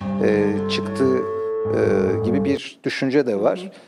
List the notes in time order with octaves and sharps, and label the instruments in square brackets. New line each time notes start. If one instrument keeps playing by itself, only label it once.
[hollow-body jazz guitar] G2 [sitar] C3
[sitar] D3
C3
A2
[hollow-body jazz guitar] G#2
G2
G#2
G2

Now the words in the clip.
e, çıktığı e, gibi bir düşünce de var.